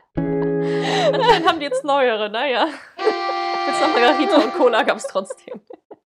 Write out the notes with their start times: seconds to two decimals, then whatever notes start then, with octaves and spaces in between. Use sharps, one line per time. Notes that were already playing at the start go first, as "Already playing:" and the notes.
0.17 E3 C#4 G#4
2.98 F4 G4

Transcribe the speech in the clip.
Anscheinend haben die jetzt neuere, naja. Pizza Margarita und Cola gab es trotzdem.